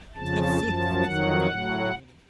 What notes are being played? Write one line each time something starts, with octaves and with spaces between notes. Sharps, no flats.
F2 C#3 F3 A5
F#2 F3
F2 D#3 F#3 F#5
A2 F#3